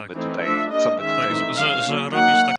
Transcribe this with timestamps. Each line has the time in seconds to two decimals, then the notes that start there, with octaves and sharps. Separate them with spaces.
0.14 E3 A3 C4 D#4
0.42 F3 A3 D4 E5
0.71 G3 A#3 D4 D#5
0.99 D#3 G#3 C#4 E5
1.28 E3 A3 C4 D#4
1.56 G#3 C#4 F5
1.85 F#3 A#3 C#4
2.12 F#3 A#3 D#4 F#5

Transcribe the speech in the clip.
tak. my tutaj, co my tutaj Tak, że, że, robisz tak